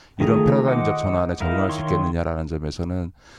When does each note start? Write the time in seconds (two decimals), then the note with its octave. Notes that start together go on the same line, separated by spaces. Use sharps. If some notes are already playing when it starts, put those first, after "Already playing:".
0.20 D#3 A3 F4 G#4 A#5
0.67 C5 D#5 F#5 D6
1.40 D#4 E4 A#4 F5
1.69 D#3 C#5 C6 C#6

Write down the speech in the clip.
이런 패러다임적 전환에 적응할 수 있겠느냐라는 점에서는